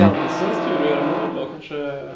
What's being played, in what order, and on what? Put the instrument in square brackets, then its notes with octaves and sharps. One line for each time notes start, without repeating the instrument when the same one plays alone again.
[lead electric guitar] D#3 F3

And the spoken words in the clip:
Jansens tur att göra mål då, kanske